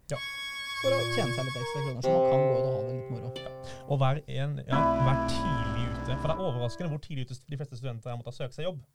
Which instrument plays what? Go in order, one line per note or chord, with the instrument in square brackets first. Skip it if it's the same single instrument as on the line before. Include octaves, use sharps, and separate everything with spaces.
[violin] C#6 G#6
[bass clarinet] A#2
A#4
[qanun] C3
D5
[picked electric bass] B1 A3 C4 [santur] E4 B4 D5